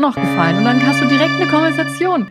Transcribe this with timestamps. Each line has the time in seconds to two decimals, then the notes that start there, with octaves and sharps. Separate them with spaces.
0.17 C#3 D5 D6